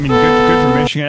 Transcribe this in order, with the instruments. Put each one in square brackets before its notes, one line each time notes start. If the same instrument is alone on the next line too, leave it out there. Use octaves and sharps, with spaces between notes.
[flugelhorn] B3 [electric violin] A4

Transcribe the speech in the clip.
mean, good, good for Michigan.